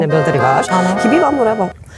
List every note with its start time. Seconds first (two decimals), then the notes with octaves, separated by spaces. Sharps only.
0.08 C3 F3 A#3 C5 D#5
0.33 C#5
0.38 G#4 C5
0.67 C3 F3 A#3 D#5 F#5
0.96 D#5 F#5
1.25 C3 F3 A#3